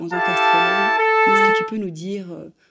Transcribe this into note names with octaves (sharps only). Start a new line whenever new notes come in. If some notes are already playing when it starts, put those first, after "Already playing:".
E4 G4 A4 F5 A5
A4